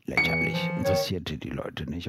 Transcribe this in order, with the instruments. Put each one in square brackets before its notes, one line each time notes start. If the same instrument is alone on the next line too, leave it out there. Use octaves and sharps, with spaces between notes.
[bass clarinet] E2 [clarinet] E3 [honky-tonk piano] C#7
[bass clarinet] F3
[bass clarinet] D#3 [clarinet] C#5